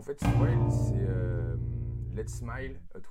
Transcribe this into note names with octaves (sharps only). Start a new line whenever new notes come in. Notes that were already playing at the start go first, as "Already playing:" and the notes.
F1 A#1